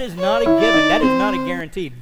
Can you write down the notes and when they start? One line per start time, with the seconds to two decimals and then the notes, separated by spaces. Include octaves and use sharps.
0.18 C#5
0.46 E4
0.60 D5
0.74 D#4
1.02 C4 C5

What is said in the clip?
is not a given. That is not a guarantee.